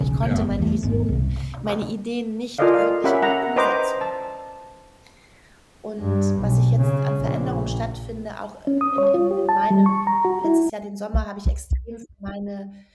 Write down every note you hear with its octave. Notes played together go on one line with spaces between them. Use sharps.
E1 B1 C#3
F#1 A3 B3
G#1
E2 A3
D#1 G#1 G#2 B3
C2 C3
F4 A4 A#4 D5 D#5 F5
F5
C#4 G4 A#4 E5 F#5 B5
F#5 A#5
B4 C5 D#5 G5 A#5 D6
A5
G2
B1
C#3
A#1
C#4
D#6
C#5
F4
G4
A5
G3
C#6
A#5
F#4
E4